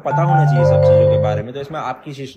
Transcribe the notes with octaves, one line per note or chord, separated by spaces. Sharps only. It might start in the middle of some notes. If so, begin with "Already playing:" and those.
D3 A5
G5
D3
F5
G2 C5
D5
G2 C5
G2